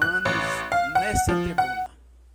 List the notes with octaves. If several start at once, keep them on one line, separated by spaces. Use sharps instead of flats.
F#6
A1
F5
F#5
F3
F#5